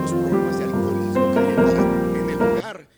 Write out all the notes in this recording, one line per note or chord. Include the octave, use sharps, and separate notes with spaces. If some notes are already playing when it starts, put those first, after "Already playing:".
Already playing: F2 D#3 G3 C4 C5
F4
G3 G4
G2 F3 A#3
C4 C5
A#3 A#4
A#1 A#2 G3 A#3 C4 A#4
G3 G4
A#2 G3 A#3 A#4